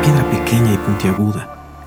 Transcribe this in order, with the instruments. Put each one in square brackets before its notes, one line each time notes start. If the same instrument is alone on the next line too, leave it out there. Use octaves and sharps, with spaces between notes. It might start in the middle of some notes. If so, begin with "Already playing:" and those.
Already playing: [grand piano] D#2 D3 F3 F6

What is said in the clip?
piedra pequeña y puntiaguda,